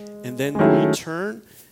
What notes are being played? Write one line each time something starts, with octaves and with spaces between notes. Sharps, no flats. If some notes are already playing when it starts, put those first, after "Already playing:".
Already playing: G#3
G#3
D#3 F#3 A3 C#4 E4 G#4